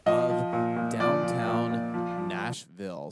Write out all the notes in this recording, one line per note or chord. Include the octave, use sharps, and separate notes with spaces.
F3 D#5
F3
A#2
A#2
F3 D5
F3
A#2
A#2
F3
F3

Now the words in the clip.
of downtown Nashville.